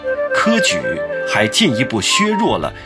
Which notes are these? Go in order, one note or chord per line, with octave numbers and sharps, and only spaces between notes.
C5
D5
C5
D5
C5
D5
C5
D5
D5
C5
C5
C6
A#5